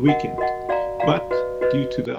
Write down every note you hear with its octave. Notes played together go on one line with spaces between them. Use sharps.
F#4 A#4 D#5 F#5
F#4 A#4 D#5 F#5
F#4 D5 F5 A#5
F#4 D5 F5 A#5
F#4 B4 D#5
F#4 B4 D#5